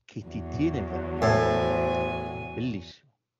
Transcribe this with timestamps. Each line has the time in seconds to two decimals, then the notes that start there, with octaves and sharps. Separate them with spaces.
0.24 E2 F#3
1.22 A2 C5 G#5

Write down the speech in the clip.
che ti tiene veramente lì. Bellissimo.